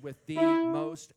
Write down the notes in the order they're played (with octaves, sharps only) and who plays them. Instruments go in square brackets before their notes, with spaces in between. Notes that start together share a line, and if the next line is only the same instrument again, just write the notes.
[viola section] E4